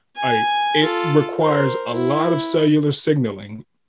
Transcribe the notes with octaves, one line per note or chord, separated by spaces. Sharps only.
G#5
F4 A4
A#4 C5
E4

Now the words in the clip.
I, it requires a lot of cellular signaling.